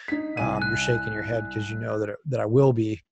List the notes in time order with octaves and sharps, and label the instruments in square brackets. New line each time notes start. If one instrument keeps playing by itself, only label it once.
[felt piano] D#4 B6
C2 G#5 D#7
[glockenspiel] F#6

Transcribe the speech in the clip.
Um, you're shaking your head because you know that it, that I will be.